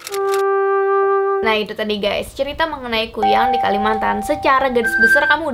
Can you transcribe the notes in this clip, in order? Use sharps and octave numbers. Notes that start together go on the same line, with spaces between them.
G4
G5
G6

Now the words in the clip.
Nah itu tadi guys, cerita mengenai kuyang di Kalimantan Secara garis besar kamu